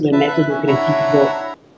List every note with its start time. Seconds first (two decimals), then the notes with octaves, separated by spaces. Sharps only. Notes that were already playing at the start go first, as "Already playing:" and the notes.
0.13 B4 E5 A5
0.27 E5 F#6
0.49 C#4
0.67 D4 E4 C#5 E5 F#5 A#5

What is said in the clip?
del metodo creativo